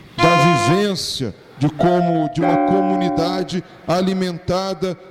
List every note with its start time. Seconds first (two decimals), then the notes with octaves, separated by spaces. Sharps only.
0.18 F4
1.79 E5 F5
2.41 D4 F#4 C#5 F5 G5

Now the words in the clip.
da vivência de como de uma comunidade alimentada